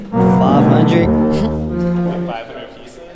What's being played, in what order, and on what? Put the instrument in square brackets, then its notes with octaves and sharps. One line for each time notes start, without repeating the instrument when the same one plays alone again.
[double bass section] F#1 B2 F#3 A#3 B3
B2 D3 D#3 F#3 G3 A3
D#2
F3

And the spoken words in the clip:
500. 500 pieces.